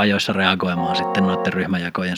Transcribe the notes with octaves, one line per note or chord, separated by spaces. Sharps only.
F#3 A#3 C4 C#5 A#5